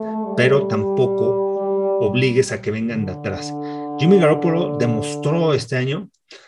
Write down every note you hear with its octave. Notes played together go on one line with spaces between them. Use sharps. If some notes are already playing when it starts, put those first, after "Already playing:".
Already playing: A3
G3
G3
D3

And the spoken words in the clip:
pero tampoco obligues a que vengan de atrás. Jimmy Garoppolo demostró este año,